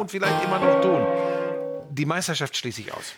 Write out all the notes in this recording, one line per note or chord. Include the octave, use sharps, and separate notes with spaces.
D#3 F3 A3 G4
C#4 B4 C#5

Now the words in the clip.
und vielleicht immer noch tun. Die Meisterschaft schließe ich aus.